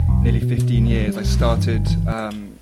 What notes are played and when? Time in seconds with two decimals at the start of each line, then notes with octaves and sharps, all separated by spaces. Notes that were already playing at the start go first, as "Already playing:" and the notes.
Already playing: E1
0.08 B1
0.26 B2
0.42 B2
0.58 B2
0.75 B1
0.91 G3
1.08 G3
1.24 B1
1.40 E3
1.57 G2
1.73 G1
1.90 E3